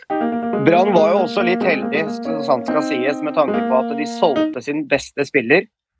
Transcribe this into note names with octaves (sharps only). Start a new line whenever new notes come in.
D#4 G4
A#3
A#3
A#3
G#3
A#3
G#3
A#3
A#3
G#3 C4
A#3
G#3
A#3
A#3 C#4
C4 D#4
G#3
A#3
D#4